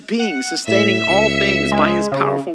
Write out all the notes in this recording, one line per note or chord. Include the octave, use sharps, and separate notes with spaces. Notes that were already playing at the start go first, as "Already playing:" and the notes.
F#5
A2 E5 B6
C#2 C#7
G#3
C#3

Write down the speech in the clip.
being, sustaining all things by his powerful